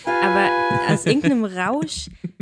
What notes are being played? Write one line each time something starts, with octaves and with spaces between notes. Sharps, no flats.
F4 G4 B4 F5 G#5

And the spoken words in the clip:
aber aus irgendeinem Rausch